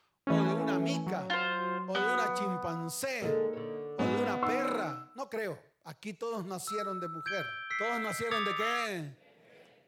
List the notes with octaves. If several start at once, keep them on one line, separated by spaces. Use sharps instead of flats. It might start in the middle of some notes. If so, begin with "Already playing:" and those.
E3 A3 C#4
F#3
F4 C5
B3
D3 G#3 A#3 D#4 A4
D3 C#5
G#2 B3 C#4 C#5 D#5
D#3 C#4 D#4 F#5 C6 E6
E6
G6 G#6 D7 G7
E6 B6 C7 D7
D6 D#6 G#6 A6 C#7 F7
D#6 E6 C7 F7